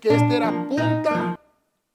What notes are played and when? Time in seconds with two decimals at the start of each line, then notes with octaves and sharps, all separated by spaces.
0.10 A#2 D4
0.44 F3 A#3
0.77 A#2 D#4
1.11 F3 A#3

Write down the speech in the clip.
que este era punta